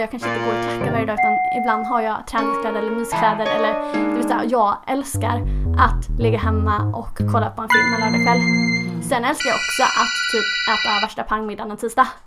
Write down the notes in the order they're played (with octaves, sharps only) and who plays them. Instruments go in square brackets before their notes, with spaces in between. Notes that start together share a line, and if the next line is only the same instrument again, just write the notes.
[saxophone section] A#2 [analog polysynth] F4 D5
[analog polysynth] G#1 C3 D5
[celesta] F#5 C7
[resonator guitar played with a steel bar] C#4 [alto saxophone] A#4
[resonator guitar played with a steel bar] E3 F3 G#3 [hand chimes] A5 [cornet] B5
[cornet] D4 [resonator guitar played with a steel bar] C#5 [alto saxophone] D#5
[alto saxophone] G#3 [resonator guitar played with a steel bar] A#3 [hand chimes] D#4
[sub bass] G2
G1
E2
E1
D#1
A2
F2
G#2
[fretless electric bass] G#2
[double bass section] A#2 F3 A#3 [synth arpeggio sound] B5 F#6 A6 [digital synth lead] C7
[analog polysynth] F6 F#6 B6 D7 D#7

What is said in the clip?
Jag kanske inte går i klackar varje dag utan ibland har jag träningskläder eller myskläder eller det vill säga jag älskar att ligga hemma och kolla på en film en lördagkväll. Sen älskar jag också att typ äta värsta pangmiddagen en tisdag.